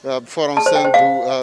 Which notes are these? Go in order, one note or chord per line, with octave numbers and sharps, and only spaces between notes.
A5
C5
G5
C5
F5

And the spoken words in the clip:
foram sendo